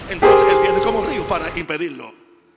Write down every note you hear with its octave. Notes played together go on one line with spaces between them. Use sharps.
G4 G#4 A#4 C5